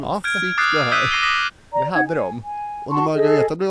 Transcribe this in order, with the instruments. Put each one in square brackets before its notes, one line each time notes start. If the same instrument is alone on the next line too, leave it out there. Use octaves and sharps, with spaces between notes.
[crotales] F6 G6 G#6 D7
D6 D#6 F6 F#6 A6 C7
D#6 E6 F#6 G6 B6 D#7
D6 A#6 C7 D#7 G7
D6 D#6 A#6 B6 E7 F#7
[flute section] D5 A#5
D#4 F#5 G#6
G#5
G#5
F#4 A5 C6 C#6
G#4 A4 D#5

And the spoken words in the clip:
ja. fick det här. Det hade de. Och när Margareta blev